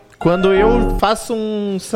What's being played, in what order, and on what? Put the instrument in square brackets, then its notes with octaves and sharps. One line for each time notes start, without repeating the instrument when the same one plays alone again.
[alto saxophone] F5
[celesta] D#5
[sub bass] D1 [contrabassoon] F#2 [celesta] G#4 G#5